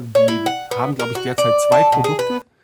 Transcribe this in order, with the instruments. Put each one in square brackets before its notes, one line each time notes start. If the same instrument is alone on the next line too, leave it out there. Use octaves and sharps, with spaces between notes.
[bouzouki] C#5
E4
F#5
B3
A#4
F#4
D5
A4
B2
G#4
B4